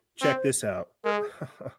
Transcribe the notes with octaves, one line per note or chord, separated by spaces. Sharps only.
C4 C5
G#3 A#4
G#4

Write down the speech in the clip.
check this out.